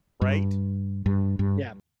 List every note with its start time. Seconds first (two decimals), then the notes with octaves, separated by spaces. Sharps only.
0.22 G2
1.06 G2
1.39 G2